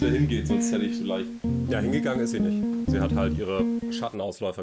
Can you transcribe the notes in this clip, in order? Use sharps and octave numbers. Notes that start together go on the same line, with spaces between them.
D#2 D3 D4
A#3
F2 C3 A#3
C4
G#3
A#3
A#3
G#3
A#3
D#2 D3 C4
A#3
A#3
A#3